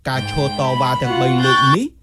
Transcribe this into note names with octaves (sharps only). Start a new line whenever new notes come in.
G#2 G5
B5
F4 F#4 F#5
G5 C#6 F#6 G6 A6